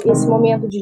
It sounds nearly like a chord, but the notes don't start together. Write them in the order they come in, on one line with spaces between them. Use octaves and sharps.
C3 G#3 D#3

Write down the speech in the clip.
esse momento de